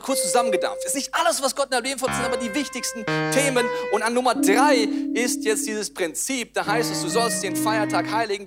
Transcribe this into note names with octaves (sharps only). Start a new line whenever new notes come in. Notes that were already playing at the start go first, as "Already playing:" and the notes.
C5
C#2
C5
D#3
B4
C#4 D#4
D#3 D4
F#3 D#5
C3 D#4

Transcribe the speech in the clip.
kurz zusammengedampft. Ist nicht alles, was Gott in deinem Leben fordert, sind aber die wichtigsten Themen. Und an Nummer drei ist jetzt dieses Prinzip, da heißt es, du sollst den Feiertag heiligen,